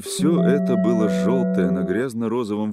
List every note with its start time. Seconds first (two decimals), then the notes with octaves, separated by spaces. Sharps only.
0.06 G4
0.19 F#3
0.33 F3 E5
0.47 F#3
0.69 E5
1.00 B4
1.31 E5
1.63 G4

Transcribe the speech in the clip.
все это было желтое на грязно-розовом